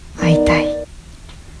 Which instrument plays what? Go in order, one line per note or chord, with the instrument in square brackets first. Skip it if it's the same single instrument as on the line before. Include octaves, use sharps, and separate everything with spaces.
[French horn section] B3 D#4 A#4 [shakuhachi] D5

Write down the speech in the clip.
会いたい。